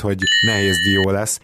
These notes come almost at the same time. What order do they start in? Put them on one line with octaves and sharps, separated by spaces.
A6 F#7 A#6